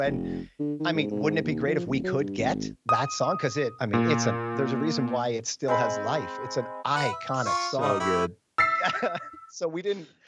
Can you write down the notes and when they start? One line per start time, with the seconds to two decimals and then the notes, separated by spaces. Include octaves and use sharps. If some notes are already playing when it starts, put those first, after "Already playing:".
0.05 F1
0.59 D3
0.80 D#3
0.94 G#2
1.11 G#2
1.44 D#2
1.67 F3
1.86 D#1
2.04 F#3
2.20 G2
2.38 G#1
2.89 D#6
3.93 A#2
5.68 G#3 C4 G#5 B5
6.95 B4 F#5
7.13 E5
7.46 F4 C#6
7.80 G3 D#4
8.00 A3 E4 G4
8.58 E6 A6 B6 C7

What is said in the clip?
And I mean, wouldn't it be great if we could get that song? Because it, I mean, it's an there's a reason why it still has life. It's an iconic so song. So good. Yeah. so we didn't.